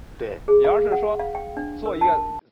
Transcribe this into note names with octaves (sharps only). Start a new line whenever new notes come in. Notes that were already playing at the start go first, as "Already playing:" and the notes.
G#4
F5
F#5
F5
G5
D4
A#4
A5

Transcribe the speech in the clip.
对，你要是说做一个